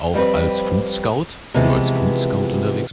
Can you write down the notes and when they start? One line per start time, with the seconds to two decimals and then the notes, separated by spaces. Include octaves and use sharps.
0.14 F2 G3 A3 C4 B4
1.54 C3 E3 F3 G#3 B3